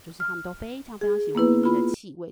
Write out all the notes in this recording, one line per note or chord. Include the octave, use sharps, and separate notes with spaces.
F6
G#4
A#3 B3 E4 B4
F4 B5